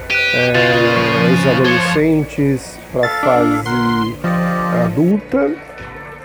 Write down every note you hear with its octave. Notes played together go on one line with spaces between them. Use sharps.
G4 F#6 D#7
C#3 F4 A6
F3 C#6 C7
C#5 C6 G#6 C#7
A4 F5 A6
D4
A#4 F#5 C6
F3 G4 D5 D#5